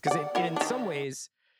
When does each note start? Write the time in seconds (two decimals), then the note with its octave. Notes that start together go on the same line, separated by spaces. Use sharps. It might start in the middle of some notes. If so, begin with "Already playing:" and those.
0.07 D5 F#5
0.35 E4 A#4 F#5
0.56 D#3 D4